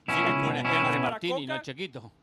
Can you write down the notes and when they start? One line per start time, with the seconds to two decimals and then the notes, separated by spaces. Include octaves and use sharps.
0.08 B2 C#4 E4
0.28 C#2
0.47 B2
0.65 B2 C#4 E4
0.83 B2